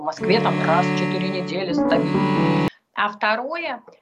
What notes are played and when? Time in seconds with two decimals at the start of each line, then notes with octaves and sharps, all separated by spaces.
0.20 D3 F#3 A3
1.70 D4
1.78 C#4
1.85 B3
1.93 D3 F#3 A3
2.14 G3
2.36 E3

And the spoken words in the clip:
Москве там раз в 4 недели стабильно. А второе,